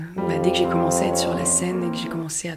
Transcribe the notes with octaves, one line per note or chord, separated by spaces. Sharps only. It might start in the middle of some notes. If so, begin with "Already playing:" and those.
F2 G3
C4
C#4
C4
C4
A#3
C4
E3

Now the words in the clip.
bah, dès que j'ai commencé à être sur la scène et que j'ai commencé à